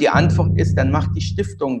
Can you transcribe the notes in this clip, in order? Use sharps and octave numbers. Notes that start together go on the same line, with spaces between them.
D#1 G2 D#3 F#3